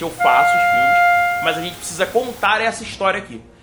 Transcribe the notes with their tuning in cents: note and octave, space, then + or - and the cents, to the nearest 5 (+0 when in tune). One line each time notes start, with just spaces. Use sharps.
F5 +10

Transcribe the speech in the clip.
eu faço os filmes, mas a gente precisa contar essa história aqui.